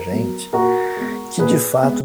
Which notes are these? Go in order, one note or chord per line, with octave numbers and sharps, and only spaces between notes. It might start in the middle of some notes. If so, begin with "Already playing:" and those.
Already playing: A#4
F#3 B3
A#2 F#4 A#4
G#3 B3
A#2 G#4 B4
G#3 B3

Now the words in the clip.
gente que de fato